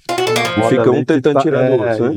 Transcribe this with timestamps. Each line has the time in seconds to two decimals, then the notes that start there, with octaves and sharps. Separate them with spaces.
0.09 F4
0.18 F#4
0.27 A4
0.36 A#3
0.45 F3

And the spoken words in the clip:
uma E roda fica um tentando tirar do é, outro, né?